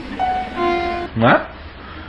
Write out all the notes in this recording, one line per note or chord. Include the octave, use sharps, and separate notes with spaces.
F#5
F4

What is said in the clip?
Não é?